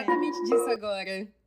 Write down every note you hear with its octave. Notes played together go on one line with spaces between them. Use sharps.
F4
A#4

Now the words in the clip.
exatamente disso agora.